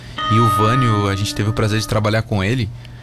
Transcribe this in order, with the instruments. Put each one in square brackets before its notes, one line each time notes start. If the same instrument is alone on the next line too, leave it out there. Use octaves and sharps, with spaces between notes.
[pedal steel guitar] D4 D#5